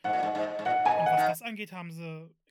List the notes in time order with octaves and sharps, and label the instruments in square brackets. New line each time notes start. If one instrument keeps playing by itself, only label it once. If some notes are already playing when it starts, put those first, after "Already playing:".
[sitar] G#2 [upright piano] F#5
[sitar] A#2
G#2
G#2
G#2
[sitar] A#2 [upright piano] F#5
[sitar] B2 [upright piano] G#5
[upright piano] F#5
[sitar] D#3